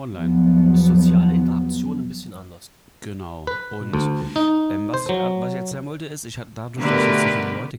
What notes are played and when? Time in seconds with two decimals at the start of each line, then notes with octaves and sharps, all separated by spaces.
0.13 E2 F3 F#3 B3
3.47 B4
3.93 D2
4.36 D#4
4.94 C5
5.09 F#3
6.79 B2 D3 A3 G4 A#4 B4